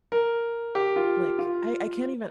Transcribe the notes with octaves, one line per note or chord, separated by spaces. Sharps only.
A#4
G4
F4
F4